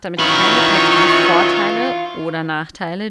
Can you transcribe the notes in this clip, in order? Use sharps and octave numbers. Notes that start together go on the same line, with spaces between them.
D#3 E3 F#3 C#4 F4 B5 C#6